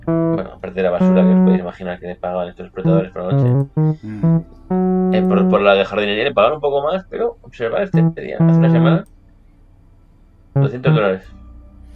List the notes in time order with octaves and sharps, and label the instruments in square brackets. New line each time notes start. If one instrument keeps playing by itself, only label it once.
[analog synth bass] E3
F#3
E3
C#3
B2
C#3
D#3
E3
F#3
E3
E3
C#3
D#3